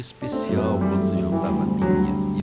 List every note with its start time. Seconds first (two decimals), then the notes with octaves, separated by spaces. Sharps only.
0.22 D4
0.32 A3 C4
0.49 F#2
0.57 B3
0.66 C4
0.81 E3 G3
0.98 A3
1.15 F#2
1.32 E3 G3
1.48 D2
1.65 C4
1.82 D3 F#3
1.98 G3